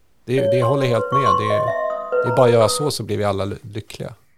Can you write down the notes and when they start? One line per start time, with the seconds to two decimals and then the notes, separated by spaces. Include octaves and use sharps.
0.38 C#5
0.62 C6
0.96 B4
1.12 C#6
1.26 C6
1.50 D#5
1.68 E5
1.90 D#6
2.12 B4
2.26 A#5
2.61 D#6